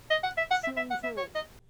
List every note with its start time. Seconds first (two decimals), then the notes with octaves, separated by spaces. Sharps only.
0.10 D#5
0.24 F#5
0.37 E5
0.51 F#5
0.64 E5
0.77 E5
0.91 F#5
1.03 E5
1.17 C#5
1.35 D#5